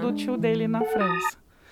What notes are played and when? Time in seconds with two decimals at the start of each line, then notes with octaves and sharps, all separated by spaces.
0.06 G#3 D4
0.35 E3 E4
0.81 A4 F#5
1.00 F#4 A5 A#5 D#6